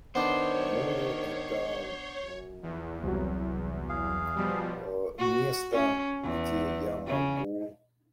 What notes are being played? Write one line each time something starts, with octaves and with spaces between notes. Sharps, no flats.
D#3 B3 D4 C5 C#5
E2
C2 F#3
G#4 F5
B2 F3 G3
F#4
C#4
E2
C#3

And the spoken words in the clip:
Море– это э, место, где я могу